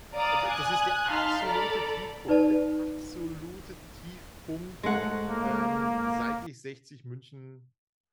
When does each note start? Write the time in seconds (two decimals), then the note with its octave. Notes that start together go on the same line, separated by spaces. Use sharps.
0.13 D5 F5 A#5 D6 D#6
0.45 G#5 D#6 F#6
1.10 D#4 F5 A5 C6 F6 B6
1.44 A4 D5 A#5 B5
2.28 D#4 B4 D5 A5
4.83 G#2 G#3 A3 A4 F#5
5.28 A#3